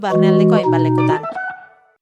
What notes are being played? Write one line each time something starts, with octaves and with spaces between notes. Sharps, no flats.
E3 G#3 F#4
B2 D#4